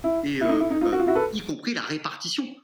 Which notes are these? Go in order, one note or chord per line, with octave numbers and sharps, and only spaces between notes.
E4
E4
D#4
E4
D#4
D#4 F4
F#4
F4
E4 F#4
A4 B4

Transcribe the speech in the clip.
et euh, euh, y compris la répartition.